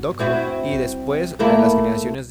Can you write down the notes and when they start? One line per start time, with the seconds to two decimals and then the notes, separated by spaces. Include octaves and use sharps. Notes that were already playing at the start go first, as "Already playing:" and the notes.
0.19 C4 E4 F#4
1.39 A3 A#3 E4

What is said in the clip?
dock y después eh, las generaciones